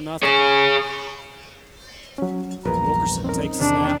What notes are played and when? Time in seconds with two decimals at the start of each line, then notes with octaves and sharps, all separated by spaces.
0.23 G#4 C#5
2.18 F#3 C#4
2.65 A#1 E2 G2 A#4 B4 A#5
3.24 C4 C#4 D#4 A#4
3.60 E2 C3 D#3 D4